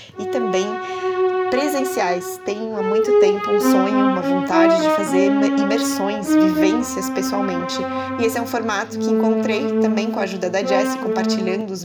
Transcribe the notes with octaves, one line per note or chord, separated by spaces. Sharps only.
F#4
A4
G#4
G#4
C4
C4
C#4
E4
D#4
C#4
D#4
D#4
C4
A3
C4
A3